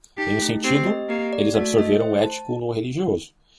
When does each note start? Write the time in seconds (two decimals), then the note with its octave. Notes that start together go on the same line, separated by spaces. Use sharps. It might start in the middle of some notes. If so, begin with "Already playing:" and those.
0.18 D#4 G4
0.41 A3
0.64 C4 G4
0.87 D#5
1.09 A#3 G4
1.33 D5
1.55 A3 F#4
1.78 D#5
2.00 C5
2.23 A5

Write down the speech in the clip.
Em um sentido, eles absorveram o ético no religioso.